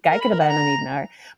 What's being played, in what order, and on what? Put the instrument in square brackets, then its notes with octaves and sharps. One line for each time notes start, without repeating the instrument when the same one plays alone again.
[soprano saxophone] A#4
B5
A#4
F#5
A#5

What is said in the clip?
kijken er bijna niet naar.